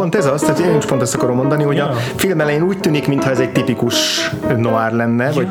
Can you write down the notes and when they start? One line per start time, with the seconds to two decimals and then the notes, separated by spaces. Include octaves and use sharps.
0.18 E1 C#4 C#5
0.42 D#4 D#5
0.55 E2 C#3 G#3
0.67 A3 A4
0.92 E1 C#4 C#5
1.17 D#4 D#5
1.30 E2 C#3 G#3
1.43 D#4 D#5
1.68 C#2
2.06 C3 F#3 A3
2.42 C#2
2.80 C3 F#3 A3
3.18 C2 E4 E5
3.37 E4 E5
3.55 C3 D#3 G#3 C#4 C#5
3.87 E5
3.93 C2 D#4 D#5
4.17 E4 E5
4.31 C3 D#3 G#3
4.43 D#4 D#5
4.67 C4 C5